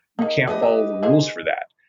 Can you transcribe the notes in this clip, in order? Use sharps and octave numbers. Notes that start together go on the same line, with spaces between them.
D#3 A#3
A3 B3 D4 G4 B4 D#5
E5
D#3 G#4 C5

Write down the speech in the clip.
You can't follow the rules for that.